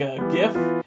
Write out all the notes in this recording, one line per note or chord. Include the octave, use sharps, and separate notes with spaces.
E3 G3 B3
E3 B3 F4